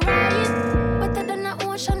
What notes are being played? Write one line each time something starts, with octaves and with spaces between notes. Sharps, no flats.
G1 A#2 F4 B4 C#7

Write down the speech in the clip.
right. Wetter than the ocean